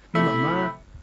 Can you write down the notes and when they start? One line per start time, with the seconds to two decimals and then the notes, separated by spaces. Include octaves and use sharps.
0.15 C3 A3 E4 E5 B5